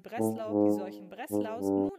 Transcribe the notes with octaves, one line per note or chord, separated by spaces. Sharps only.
A2
G#2
G#2
G2